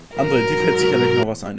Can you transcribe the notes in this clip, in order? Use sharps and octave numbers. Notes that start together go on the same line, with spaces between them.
G#2 F#3 A#4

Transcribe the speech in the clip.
André, dir fällt sicherlich noch was ein.